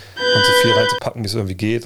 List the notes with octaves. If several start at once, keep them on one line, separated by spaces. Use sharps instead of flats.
B4 G6